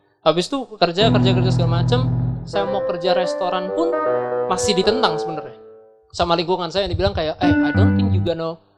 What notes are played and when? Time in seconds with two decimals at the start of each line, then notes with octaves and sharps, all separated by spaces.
1.01 G#1 B2 E3 B3
2.53 E3
2.67 C4
3.06 C4
3.23 D4
3.68 G2
3.92 D#4
4.06 B2
4.31 B2
4.57 B3
4.82 A2
7.43 D4
7.74 G2